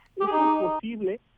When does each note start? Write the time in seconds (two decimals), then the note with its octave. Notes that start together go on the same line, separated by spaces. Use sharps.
0.21 G4
0.26 G#4
0.32 D#4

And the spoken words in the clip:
Es imposible